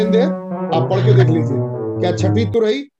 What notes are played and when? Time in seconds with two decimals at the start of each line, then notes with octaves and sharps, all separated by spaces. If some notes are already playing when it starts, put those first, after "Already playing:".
Already playing: F#3
0.51 F3
0.57 F#3
0.69 E3
0.74 B2
0.81 C3
0.92 B2
1.03 B2
1.27 A#2
1.50 B2
1.73 A2
1.96 A2
2.19 G#2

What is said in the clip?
in there आप पढ़ के देख लीजिए। क्या छठी तुरही